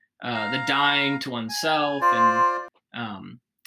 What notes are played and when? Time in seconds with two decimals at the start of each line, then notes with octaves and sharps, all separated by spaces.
0.34 F5 A#5
1.49 G#5
2.01 F4 C5 D5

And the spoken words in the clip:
uh, the dying to oneself and um,